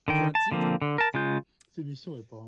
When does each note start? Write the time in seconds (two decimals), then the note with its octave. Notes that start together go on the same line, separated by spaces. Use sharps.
0.08 D3 D#3 G5
0.35 A5
0.51 D3 F3 A#3 C4
0.82 D3
0.98 A#4 A5
1.14 C#3 G#3 F4 G6